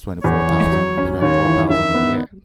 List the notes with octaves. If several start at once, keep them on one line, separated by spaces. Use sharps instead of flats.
E2 C#5
E3
F#3
C#4
D#2 C#5
E3
D#3 E5
B3